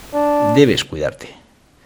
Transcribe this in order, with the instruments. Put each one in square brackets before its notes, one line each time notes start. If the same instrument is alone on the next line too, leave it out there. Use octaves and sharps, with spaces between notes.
[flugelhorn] D4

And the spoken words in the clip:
Debes cuidarte.